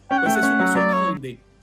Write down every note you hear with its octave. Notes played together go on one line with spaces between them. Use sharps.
C#4 G5
F#5
A3 G5
F#5
C#4
F#3
F#3 D5
C#5